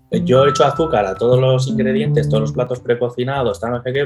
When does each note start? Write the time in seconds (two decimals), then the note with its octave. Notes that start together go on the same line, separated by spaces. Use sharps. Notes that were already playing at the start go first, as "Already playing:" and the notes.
0.13 F3
0.36 E6
1.33 C3
1.70 A3
2.06 D3